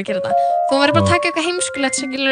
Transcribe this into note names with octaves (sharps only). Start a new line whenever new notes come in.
C#5
F5
D#5
B5
D5
C#6
F6
C5
C7
C4